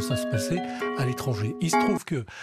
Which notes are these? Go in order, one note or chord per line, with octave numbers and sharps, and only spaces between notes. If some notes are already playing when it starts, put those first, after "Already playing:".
Already playing: B3 G#4
D#5
C#5
F#5
B3 G#4
B3 G#4 G#5